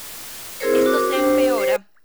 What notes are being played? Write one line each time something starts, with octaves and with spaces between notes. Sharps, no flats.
C4 E4 G#4 A#4 C5 C#5
F#4 A#4 D6
D4 G4 C5 G5
C5 C#5